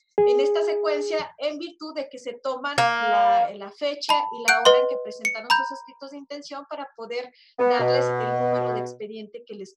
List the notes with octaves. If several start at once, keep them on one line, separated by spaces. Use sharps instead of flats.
G#4
A#3
A5 B5
F#5 F#6 G6 D7
B4 D#5 C6
C#7
A#5 B5 G6
B3
B2